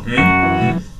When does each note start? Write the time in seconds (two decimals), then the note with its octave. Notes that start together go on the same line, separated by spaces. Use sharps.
0.17 F#2 F#4
0.43 E3